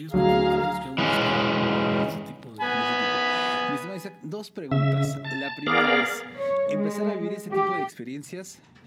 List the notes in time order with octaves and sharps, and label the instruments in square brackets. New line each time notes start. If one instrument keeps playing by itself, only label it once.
[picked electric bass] D2 F#3 [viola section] G#4 F5 A#5
[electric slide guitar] E3 G#3 C#4
[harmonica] B3 G#5 B5
[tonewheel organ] C#3 E5
A5
B3 G#4 A#4 D5 F5
[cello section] C#5
G#3
G4